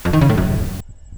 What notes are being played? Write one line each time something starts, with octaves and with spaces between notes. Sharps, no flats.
F2
D#3
C#3
A2
F#2